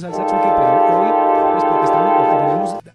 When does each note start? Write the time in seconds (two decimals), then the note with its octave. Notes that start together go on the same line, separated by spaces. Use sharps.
0.11 D#3 G3 G#3 F4 G4 A4